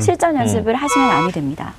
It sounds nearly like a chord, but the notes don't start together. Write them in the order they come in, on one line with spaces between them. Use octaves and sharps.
C#6 E6 B4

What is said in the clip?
실전 연습을 하시면 아니 됩니다.